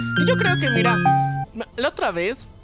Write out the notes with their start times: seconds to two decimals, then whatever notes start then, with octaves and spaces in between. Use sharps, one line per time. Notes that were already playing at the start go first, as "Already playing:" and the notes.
Already playing: A#2 F6
0.16 F3 G6
0.46 C#3 G#6
0.67 G6
0.76 F3
0.85 D#6
1.05 C#3 G5